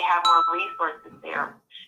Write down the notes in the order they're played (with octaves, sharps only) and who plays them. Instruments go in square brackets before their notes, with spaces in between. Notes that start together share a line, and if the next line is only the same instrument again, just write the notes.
[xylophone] E6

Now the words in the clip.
have more resources there.